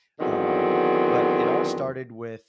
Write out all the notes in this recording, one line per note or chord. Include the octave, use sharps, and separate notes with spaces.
E2 D3 D#3 F#3 C4